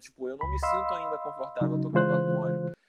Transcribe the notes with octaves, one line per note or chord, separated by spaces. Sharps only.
C#2 B5
D#5 F5 B5 C6 E6
C#3 F#3 D#4
C#3 E3 G#3 F4 C5 F#6